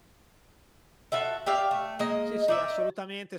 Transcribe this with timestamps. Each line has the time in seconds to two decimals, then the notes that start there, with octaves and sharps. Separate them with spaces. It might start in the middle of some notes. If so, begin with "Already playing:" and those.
1.12 F4 F#4 A4 E5
1.46 G4 D5 E5 F5
1.71 A3
1.99 G#3 A#3 D#5
2.48 D#4 D5 E5